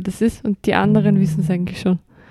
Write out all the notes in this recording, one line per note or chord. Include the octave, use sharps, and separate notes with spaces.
D#3 F#3 A#3 B3